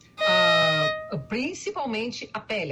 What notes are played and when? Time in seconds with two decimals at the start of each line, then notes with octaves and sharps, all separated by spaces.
0.20 D#5